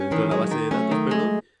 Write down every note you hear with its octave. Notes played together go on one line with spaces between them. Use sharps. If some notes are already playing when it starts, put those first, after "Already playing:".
Already playing: C#4
D#3 E3
F#3 G#3
D#3
F#3 A3 C#4
D#3
G#3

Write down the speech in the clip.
dentro de la base de datos, perdón,